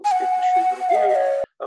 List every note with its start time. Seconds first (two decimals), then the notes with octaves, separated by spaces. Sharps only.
0.05 G#5
0.11 F#5
0.52 F#5
0.89 F5
0.95 D#5
1.09 D#5
1.15 C#5